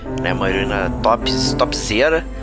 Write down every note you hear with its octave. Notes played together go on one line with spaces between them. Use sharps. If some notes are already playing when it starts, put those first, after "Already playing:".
C3
B2
C3
B2
A2
C3
D3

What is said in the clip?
Né? Uma heroína top, topzera.